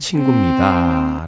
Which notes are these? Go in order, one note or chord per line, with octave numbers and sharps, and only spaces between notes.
C4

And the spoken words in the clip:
친구입니다.